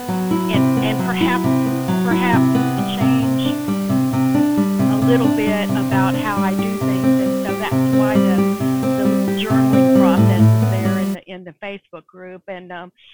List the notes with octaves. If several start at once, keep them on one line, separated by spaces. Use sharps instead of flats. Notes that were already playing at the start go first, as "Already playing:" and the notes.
Already playing: B3
F#3
E4
C3
B3
F#3
E4
C3
B3
F#3
E4
C3
B3
G3
C3
C3
D4
G3
C3
C3
D4
G3
C3
C3
D4
G3
C3
C3
D4
G3
G4
C3
C4
G3
G4
C3
C4
G3
G4
C3
C4
G3
G4
C3
C4
G3
A2
A2
B3
G3